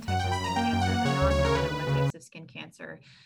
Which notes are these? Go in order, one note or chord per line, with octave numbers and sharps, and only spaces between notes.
F#2 F#5
F#2 G5
B5
F#2 A#5
A#3 G5
F#2
F#5
A#3
C#3 C#5
D2
C#5
C#3
A#4
D2 B4
D2
C#3